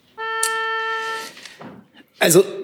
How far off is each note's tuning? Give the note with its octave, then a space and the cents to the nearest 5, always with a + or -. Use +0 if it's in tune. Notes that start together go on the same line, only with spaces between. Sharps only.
A4 +30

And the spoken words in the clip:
Also